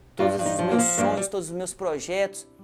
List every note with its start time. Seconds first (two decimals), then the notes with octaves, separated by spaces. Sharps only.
0.19 G2 F4
0.39 G2
0.45 D#4
0.59 F3
0.71 A#3
0.78 F3
0.98 G2 A#3
1.17 G3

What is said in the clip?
todos os meus sonhos, todos os meus projetos,